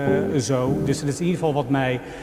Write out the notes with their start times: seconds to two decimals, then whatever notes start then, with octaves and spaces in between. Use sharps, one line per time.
0.06 G2 G3 A#3 G4
0.67 D#2 D#3 G3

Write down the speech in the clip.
uh, zo. Dus dat is in ieder geval wat mij